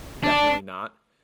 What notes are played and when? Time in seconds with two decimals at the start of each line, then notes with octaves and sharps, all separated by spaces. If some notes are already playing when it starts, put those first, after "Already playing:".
0.24 D4